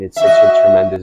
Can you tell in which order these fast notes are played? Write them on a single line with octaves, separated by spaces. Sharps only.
E5 F#4 D#5